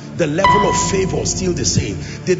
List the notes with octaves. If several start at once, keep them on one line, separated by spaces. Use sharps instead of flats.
G1 E2 F3 B5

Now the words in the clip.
The level of favor is still the same. Did